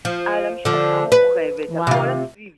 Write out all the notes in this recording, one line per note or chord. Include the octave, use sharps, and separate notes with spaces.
F3
D3 F3
B4
C3 F4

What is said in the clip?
על המשפחה המורחבת, וואו, על כל הסביבה.